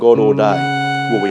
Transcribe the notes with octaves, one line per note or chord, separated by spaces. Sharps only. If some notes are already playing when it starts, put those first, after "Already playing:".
C#3
F#5